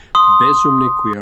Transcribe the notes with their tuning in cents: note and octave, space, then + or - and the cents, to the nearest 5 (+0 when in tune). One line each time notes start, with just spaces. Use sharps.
C6 +0 D#6 +0